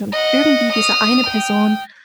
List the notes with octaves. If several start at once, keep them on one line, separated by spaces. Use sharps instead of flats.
D#5 F#5
D#6 F6
G5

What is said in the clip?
Und irgendwie diese eine Person